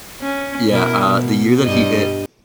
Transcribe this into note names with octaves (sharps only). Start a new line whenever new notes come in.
C#4
B2 E4 A#4
B2
G2 G3 D#5